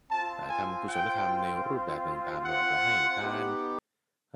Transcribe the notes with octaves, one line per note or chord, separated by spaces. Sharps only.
C4 F4 A5
G#5
G5
F#5
B3 D#4 G4